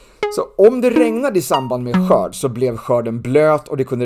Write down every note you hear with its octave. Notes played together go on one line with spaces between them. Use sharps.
G#4
D#4
A#5
F#3